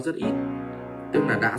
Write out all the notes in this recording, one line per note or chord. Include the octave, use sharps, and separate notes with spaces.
C#2 B2 F#3 C#4
D#3 G#3 B3